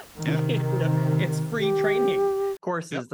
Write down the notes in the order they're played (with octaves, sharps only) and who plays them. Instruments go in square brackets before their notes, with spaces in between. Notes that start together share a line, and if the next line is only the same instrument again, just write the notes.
[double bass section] C3 D#3
[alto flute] G4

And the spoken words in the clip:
Yeah. you know, it's free training courses yep.